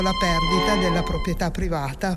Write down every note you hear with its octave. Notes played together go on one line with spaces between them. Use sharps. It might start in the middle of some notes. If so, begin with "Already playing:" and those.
Already playing: C6
A3 C#4 F#4